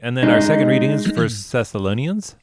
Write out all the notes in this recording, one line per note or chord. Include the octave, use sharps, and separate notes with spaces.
G#3 D#4